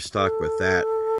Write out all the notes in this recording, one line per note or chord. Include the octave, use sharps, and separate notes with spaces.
A4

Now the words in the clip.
stuck with that